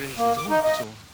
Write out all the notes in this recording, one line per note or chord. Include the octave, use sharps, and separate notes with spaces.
A#3
D6
D#4
D#5